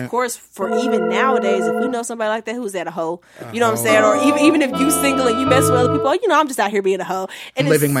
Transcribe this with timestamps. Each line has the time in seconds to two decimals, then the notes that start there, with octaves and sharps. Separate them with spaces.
0.62 A3 B4 F5
3.89 B3 C#4 D4 C5 D5
4.73 F2 F3 E4
5.47 G#1 D#4 A4 D#6